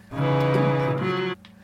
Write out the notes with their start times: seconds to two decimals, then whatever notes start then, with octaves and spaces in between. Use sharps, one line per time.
0.13 C#3 E3 D#4
0.98 F3 F#3